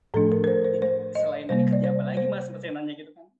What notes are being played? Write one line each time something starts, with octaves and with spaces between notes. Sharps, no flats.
A2 F3 A3 D4 A4
A#4
A#4
C5
C5
C5
D#5
C3 G3 A#3 C5
D5
C5
C5